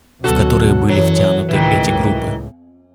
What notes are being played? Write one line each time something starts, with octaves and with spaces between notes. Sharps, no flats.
D2 B2 F#3 F#4 A4
F#2 E3 F#3
C#2 A2 D#3 E3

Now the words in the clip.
в которые были втянуты эти группы.